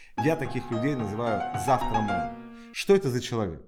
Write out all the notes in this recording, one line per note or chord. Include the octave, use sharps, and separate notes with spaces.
B2 G#5
C#2
A#3 D#5
C#2
B2 F5
F#5
C#2 F#5
G#5
B2 A#5
G#5
A#3 F5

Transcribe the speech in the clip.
я таких людей называю завтрамены. Что это за человек?